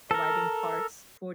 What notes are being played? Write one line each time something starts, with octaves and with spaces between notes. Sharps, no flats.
A4 A#4